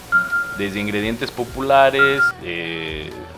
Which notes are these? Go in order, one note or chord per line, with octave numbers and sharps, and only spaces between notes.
F6
F6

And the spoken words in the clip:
Desde ingredientes populares, eh,